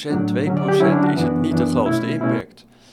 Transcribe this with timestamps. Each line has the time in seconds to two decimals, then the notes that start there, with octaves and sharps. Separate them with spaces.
0.10 A2 F#3 A3 D4
0.46 D3 F#3 C#4
0.57 D5
0.68 G4
0.80 D3 F#3 C#4 E4
0.92 D4
1.04 F#4
1.16 F#2 E3 B3 D4
1.51 F#2 E3 B3 D4
1.86 B2 A3 C#4 E4
2.20 B2 A3 C#4 E4